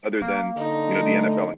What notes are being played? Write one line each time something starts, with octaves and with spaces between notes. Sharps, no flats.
A#3
D3 D#4
A3